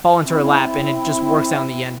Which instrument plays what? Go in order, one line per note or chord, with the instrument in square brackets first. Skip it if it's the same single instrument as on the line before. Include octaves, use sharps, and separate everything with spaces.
[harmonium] C4 E4